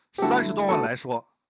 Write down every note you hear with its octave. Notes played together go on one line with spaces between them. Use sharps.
G4
G2 D3 A3 E4 F#4 A4
D3 A3 F#4 A4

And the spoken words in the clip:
三十多万来说，